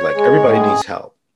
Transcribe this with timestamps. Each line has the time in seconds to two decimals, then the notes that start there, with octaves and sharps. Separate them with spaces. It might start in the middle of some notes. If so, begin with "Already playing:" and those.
Already playing: C#5
0.14 G#3
0.43 A2 G#4